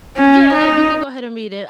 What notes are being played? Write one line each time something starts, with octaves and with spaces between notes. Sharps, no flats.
C#4
D#4